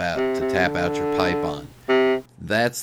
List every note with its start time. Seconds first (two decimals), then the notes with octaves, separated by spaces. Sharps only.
0.16 C3
0.41 C3
0.65 D3
1.89 C3